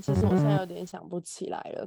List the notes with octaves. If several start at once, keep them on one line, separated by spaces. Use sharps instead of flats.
C#3
F#2
G2
F#3
D3